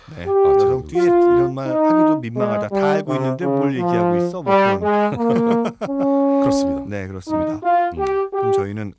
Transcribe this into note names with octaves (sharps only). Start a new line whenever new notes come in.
G4
F4
D#4
G#3
G3
C3
C#3
F3
G3
G#3
A#3
C#4
D#4
F4
G4
G4